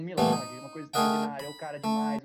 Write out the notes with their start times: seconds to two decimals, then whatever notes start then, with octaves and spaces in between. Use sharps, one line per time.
0.18 A#2 E3 G3 A3 B3
0.33 D#4
0.94 A3 G#4 A#4 D#5 F#5 G5
1.39 B5
1.84 A3